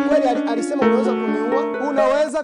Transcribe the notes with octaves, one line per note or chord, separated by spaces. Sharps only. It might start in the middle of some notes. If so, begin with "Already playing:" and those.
Already playing: C#4 D4
D#5
D4
F4
A3 A#4
F#4
D4
A#4
B4
D#5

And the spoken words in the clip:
kweli ali, alisema unaweza kuniua unaweza